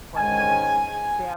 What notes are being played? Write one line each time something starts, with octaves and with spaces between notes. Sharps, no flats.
G#2 D#3 G#3 C#4 G#5